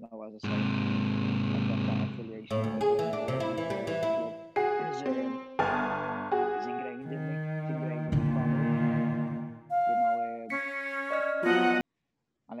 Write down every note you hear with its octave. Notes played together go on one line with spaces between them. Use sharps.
G#2 C3
A2
D2
G#4
E3
D4
C3
E4
E3
G3
E3
E4
F#4 G#4 C7
C4
G1 B3 G#5 A5 F6 A6
F#4 G#4
D#3
A#2 D3 D#3 C#4
F5
C#4 B6 C#7
D5 D#5 F6
F3 F#3 B3 F4 D#5 F#5